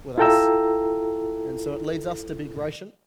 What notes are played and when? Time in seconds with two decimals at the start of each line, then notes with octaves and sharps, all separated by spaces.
0.18 E4 F4 A4 G5 A#5 E6